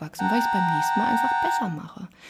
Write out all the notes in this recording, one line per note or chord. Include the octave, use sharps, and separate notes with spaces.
F#5 G5 A5 A#5